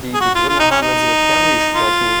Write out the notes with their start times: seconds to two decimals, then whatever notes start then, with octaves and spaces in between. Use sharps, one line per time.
0.14 G#4
0.21 F#4
0.35 F4
0.49 F4
0.60 D#4
0.71 C#4
0.82 D#4
1.75 F4